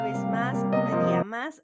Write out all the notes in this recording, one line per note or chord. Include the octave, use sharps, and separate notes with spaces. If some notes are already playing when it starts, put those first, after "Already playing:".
Already playing: C3 F5
G3 A#3
C3
G3 A#3
C3 D#5
F3 A#3